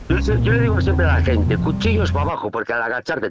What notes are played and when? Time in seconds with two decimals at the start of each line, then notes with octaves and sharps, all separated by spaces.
0.10 C2 C#4
0.30 A#2
0.39 A#3
0.50 C#3 C4
0.68 F2
0.88 E2
1.07 C#3
1.26 E2 A#3
1.46 C3 F3
1.59 F3
1.65 C3 G3
1.84 F2
2.03 C3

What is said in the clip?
Yo, yo- yo le digo siempre a la gente, cuchillos para abajo, porque al agacharte